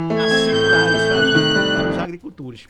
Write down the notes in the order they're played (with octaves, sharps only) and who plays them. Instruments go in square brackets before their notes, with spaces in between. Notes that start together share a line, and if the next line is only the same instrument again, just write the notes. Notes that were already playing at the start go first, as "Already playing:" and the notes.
Already playing: [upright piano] E3
A3
[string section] G#6
[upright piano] C4
[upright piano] A2 [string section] G6
[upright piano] E3
A3
[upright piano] C3 [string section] F#6
[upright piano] D#3
G3
F2